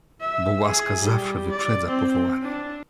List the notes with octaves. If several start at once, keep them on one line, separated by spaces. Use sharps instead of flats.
E5
G#4
G3
D5
C4
D4